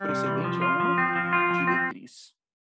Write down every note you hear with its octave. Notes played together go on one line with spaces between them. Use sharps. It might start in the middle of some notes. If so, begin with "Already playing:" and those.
Already playing: G3
C3
E3
F3
F4
F3
C4
F3
F4
F3
C4